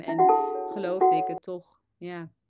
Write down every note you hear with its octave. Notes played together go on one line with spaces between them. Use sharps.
D4 E4 E5
F#4 F#5
D4 A4 A5
G#4
C#5
E4
E4
F#4 A4 F#5
C#5